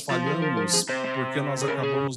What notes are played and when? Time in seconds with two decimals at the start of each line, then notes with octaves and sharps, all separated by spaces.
0.11 F3 F4
0.26 G#4
0.42 A#4
0.57 A#4
0.74 G#4
0.89 C3 C5
1.05 C3
1.62 G#4
1.68 C#3 A#4
1.83 G#4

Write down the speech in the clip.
falhamos porque nós acabamos